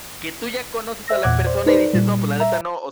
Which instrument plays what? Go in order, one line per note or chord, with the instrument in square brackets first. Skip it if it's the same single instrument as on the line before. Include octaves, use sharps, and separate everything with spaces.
[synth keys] C5 E5 E6 A#6
E2 A#2 F#5 D6 F#6 G#6
C5 D5
D#4 A4 B4 C5 D5
A#2 G3
E5 A#5